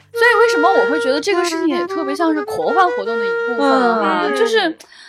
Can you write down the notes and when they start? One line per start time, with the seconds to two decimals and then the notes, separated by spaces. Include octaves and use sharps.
0.14 A#4
1.31 F4
1.50 E4
1.69 F4
1.89 G4
2.18 G#4
2.26 A4
2.35 G#4
2.46 A4
2.60 B4
2.66 A#4
2.86 B4
3.05 A#4
4.21 G#4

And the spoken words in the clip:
所以为什么我会觉得这个事情也特别像是科幻活动的一部分啊？就是。